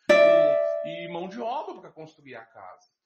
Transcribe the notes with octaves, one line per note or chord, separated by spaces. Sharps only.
D5 E5